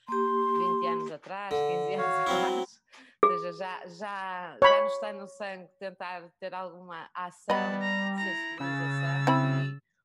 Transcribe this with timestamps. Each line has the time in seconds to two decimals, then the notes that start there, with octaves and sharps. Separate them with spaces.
0.08 A#3 G4 C6
1.51 D3
1.98 F#4 C#5 F5
2.27 F#3 C4 E4
3.23 G#4
4.62 C#5 B5
7.50 G3 B3 D#5 A5 B5
7.80 A#5
8.18 E4 A#5
8.60 C#3 E6 A6
9.27 C4 E4 B5